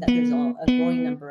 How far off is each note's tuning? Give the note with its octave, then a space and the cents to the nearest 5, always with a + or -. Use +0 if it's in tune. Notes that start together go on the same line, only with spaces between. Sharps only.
B3 -25
B3 +20